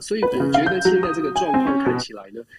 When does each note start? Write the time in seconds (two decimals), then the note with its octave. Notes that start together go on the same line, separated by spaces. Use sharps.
0.23 B4
0.40 C#3
0.54 F5
0.66 G6
0.85 F#3
1.03 D#6
1.36 G#5
1.54 C4
1.67 C#4
1.86 B2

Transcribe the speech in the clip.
所以我觉得现在这个状况看起来呢，